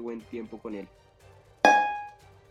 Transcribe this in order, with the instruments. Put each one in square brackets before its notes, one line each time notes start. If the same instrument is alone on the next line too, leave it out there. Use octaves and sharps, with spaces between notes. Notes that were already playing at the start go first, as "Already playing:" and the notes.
[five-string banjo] G#5